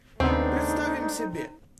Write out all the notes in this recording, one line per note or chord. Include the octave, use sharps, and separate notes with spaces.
D#2 C#3 A3 B3 C4 D4 D#4